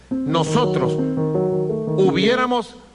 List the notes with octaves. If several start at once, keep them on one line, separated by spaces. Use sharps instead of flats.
C4
D#3
D#3
F#3
D#3
C4
D#3
F#3
D#3
A3
D#3
C#3
A3